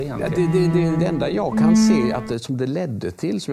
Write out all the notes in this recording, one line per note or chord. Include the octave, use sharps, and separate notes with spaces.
E3
A3